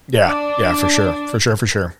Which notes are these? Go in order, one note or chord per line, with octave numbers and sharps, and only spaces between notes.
D4